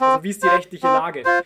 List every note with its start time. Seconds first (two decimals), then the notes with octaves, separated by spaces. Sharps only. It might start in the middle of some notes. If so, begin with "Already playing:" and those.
0.01 C4
0.43 F4 C5
0.83 C4
1.25 F4 C5